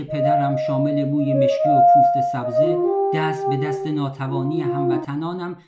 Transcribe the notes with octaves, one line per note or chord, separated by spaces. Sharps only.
D#5
F5
D#5
D#5
C#5
D#5
F5
D#5
F4
G4
F4
F4
D#4